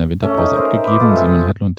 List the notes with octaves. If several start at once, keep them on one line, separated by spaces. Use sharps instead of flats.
A3 C#4
D#4 G#4 D#5
A#4 C5 E5
B4 D6
G#3 A3 F4
C3 G#4